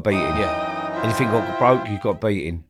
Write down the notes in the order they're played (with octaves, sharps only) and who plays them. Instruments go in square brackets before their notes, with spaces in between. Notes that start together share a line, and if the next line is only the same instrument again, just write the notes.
[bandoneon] F#2 E3 D#4 [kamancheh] D#5 G5 [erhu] D#6
[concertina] E4 F4 C5 [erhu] E5 [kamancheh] G5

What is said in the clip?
beating. yeah, Anything got broke, you got beaten.